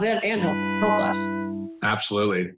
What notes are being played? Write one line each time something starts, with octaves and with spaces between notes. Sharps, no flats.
G2 E4 B4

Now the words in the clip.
them and help help us. Absolutely.